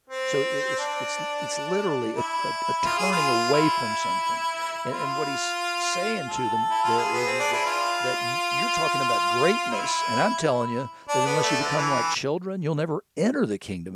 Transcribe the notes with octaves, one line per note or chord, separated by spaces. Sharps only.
C4
D4
E4
F4
G#4
F4
E4
F4
A4
E4
F4
G#4
B3
C4
D4
E4
F4
E4
D4
B3
A3
D3
E3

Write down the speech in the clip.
So it's it's it's literally a, a, a turning away from something, and, and what he's saying to them there is is that that you're talking about greatness. And I'm telling you that unless you become like children you'll never enter the kingdom